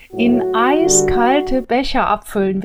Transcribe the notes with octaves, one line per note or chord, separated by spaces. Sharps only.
A2 F#3 A3 F#4
D3 G3